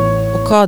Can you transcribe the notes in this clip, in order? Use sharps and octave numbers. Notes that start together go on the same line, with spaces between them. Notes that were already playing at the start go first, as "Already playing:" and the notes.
Already playing: A1 A2 E3 B3 C#5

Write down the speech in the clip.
og hva